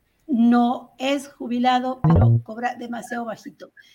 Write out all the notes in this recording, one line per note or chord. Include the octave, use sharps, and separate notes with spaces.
D#3
E3
F#2
A#2